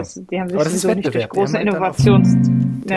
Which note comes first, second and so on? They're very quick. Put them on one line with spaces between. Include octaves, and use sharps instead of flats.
C3 A#3 F#3 C4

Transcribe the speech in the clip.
das, die haben sich sowieso nicht durch große die Innovations... Auf, die ja.